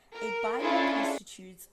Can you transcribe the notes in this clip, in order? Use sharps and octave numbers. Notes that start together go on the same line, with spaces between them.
A#4
C#4 D4 E4 F4 G#4 A4